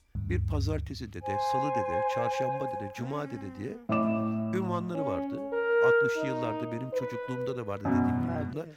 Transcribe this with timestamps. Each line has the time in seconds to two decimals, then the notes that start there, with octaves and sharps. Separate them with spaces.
0.15 D2 G2
1.22 C5 G#5
3.89 A2 C#5 D#5 E5 D6 E7
4.94 C#4
5.53 A#4
6.17 D#4
6.93 B4
7.85 F#2 B2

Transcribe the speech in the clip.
bir pazartesi dede, salı dede, çarşamba dede, cuma dede diye ünvanları vardı. 60'lı yıllarda benim çocukluğumda da vardı dediğim gibi Vardı, bunlar.